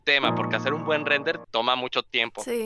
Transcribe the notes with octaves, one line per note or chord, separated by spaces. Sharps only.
A#2 F3 A#3 D#4 D#6
C#6
C#6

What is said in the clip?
tema, porque hacer un buen render toma mucho tiempo, Sí.